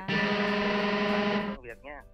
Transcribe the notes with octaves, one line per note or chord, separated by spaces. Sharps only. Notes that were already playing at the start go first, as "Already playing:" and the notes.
G3 G#3